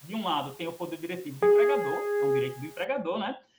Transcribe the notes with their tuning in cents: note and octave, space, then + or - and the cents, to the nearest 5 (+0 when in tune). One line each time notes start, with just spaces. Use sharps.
G#4 -15